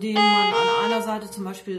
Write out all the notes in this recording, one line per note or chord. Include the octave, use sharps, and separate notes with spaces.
G#4
A#4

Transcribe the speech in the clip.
denen man an einer Seite zum Beispiel